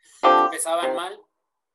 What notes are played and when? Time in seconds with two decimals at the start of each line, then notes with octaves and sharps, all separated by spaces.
0.23 D3 F3 C4 G4
0.83 C3 D#3